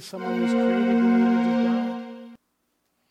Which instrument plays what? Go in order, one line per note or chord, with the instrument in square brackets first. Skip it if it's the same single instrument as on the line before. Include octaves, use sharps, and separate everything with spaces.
[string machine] A#3 A#4 C5 F#5